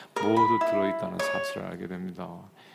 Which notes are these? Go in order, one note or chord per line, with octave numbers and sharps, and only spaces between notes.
A#4
B5
E4
C#5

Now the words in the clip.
모두 들어있다는 사실을 알게 됩니다.